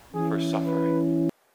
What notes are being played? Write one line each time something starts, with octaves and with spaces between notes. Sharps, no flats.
E3 C#4 E4 G#4
B4